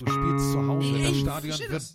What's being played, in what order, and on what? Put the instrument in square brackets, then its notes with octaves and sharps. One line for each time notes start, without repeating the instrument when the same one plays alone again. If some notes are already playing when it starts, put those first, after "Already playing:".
[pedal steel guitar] C#3 D#6